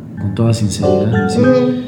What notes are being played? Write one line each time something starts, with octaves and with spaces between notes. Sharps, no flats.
G#2
F#4 G4 A4 C5 D5 F#5
F#2 G3 A4 F#5 F6 A6
C3 D#3 G#4 C5 D#6 G6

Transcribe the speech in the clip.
con toda sinceridad, decir,